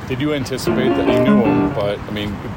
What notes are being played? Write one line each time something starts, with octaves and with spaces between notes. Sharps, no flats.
D#2 A2 F3
C#4 F4
D3 G4 C#5 D#5
G#3
D#3 G3 D4
C#3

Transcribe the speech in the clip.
Did you anticipate that you knew him? But I mean,